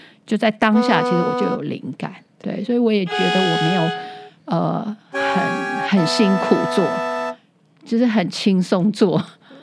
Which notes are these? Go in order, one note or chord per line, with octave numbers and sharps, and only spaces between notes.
B3
G#4 F#5
C#4 G4 C#5 G5 G#5
B3 E5 A5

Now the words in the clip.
就在当下，其实我就有灵感。对，所以我也觉得我没有。呃，很很辛苦做，就是很轻松做，